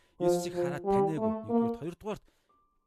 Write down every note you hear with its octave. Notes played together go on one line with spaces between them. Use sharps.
F3
F3
G3
A3
A#3